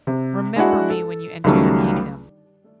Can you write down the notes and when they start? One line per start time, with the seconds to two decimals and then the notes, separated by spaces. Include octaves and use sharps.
0.07 C3
0.56 G#3 D4 E4 F#4 F#5
0.90 A4
1.44 C#2 D#3 F#3 G3 A3